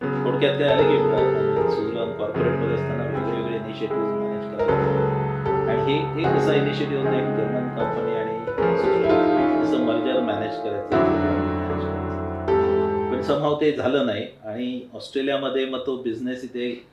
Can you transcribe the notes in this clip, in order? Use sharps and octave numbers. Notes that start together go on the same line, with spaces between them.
C#3 F#3 B3
A4
C#3 F#3 B3 G#4 A#4
G4 A4
F#2 C#3 F3 G#4 A#4
F#2 C#3 F3
G#3 C4 E4
G#3 C4 E4
A#4
C#2 C#3 F#3 A4 B4
C#2 C#3 F#3 G4 A4
C#3 F3 G#3 C4 D#4 F#4 G#4
C#3 F3 G#3 C4 D#4
F3 A3 C#4 A4 B4
B4
F3 A3 C#4 G#4 A#4
G4 A4
E4
D#4 F4
E3 A3 C#4
E3 A3 C#4
F2 D3 F#3 A3 D4 E4 F#4
F2 D3 F#3 A3 D4
G#2 E3 A3 C4 G4 A4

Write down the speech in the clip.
थोडक्यात काय आलं की सुझलॉन कॉर्पोरेटमध्ये असताना वेगळे वेगळे इनिशिएटिव्ज मॅनेज करायला मिळाले. आणि हे एक असा इनिशिएटिव्ह होतं एक जर्मन कंपनी आणि सुझलॉन याचं मर्जर मॅनेज करायचं प्रोग्राम मी मॅनेज करत होतो. पण समहाव ते झालं नाही आणि ऑस्ट्रेलियामध्ये मग तो बिझनेस इथे